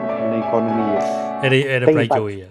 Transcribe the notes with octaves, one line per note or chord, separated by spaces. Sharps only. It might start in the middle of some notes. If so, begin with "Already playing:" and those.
Already playing: B2 A3 C#4 C#5 E5
D5
C#5 E5
E5 G#5
B2 A3 C#4 G#5
F#5
E5
D5 F#5